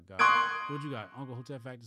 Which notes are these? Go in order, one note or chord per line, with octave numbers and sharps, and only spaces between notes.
C6 C#6 D#6 F#6 G#6 D7